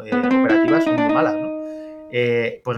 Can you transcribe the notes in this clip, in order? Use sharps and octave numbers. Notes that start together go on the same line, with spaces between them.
B3
B3
C4
E4
E4
D#4
D4
D#4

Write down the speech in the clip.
eh, operativas son muy malas, ¿no? Eh, pues